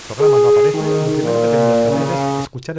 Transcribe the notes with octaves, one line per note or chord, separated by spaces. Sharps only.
G#4
D#3
A#2
C#3